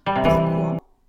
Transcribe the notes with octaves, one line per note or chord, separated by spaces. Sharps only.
G3
C3
E3